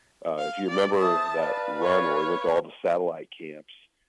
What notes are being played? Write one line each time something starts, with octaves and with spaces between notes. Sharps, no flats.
F5
D5
C5 E5 A5 D#6
B4 D5 F5
C#5